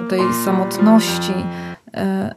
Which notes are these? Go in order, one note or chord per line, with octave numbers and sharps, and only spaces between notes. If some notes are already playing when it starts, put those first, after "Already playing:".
Already playing: A#3
A#2 C6
G3
F3
F2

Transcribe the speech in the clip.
tej samotności. E,